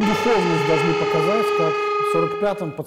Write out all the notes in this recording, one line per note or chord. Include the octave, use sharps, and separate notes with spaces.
G#4 A4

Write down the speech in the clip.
духовность должны показать, как в 45-м под